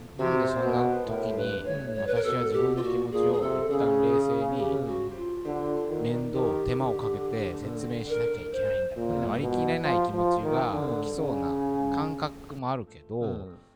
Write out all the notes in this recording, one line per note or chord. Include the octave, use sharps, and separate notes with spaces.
C3 F#4
C5
B2
A#4
B4
A2 A#4
G2 B4
A2 C#5
C#5
B4
A#4
B2 A4
B2 G4
F4
A#2 F#4
A#2 G#4
G#4
C3 A4
C#3 G#4
G4
F#4
F4
D3
D#3
D#3 G4
D3
A#4
C5
A#2
B2
F3
F3
D#3
D3
C#3